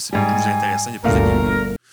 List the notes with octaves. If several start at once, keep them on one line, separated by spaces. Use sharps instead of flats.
G#2 G3 G#5
G1 D2 A#2 A3 A#4 F5